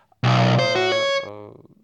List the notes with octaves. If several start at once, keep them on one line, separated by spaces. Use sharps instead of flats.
B1
C5
F#4
C#5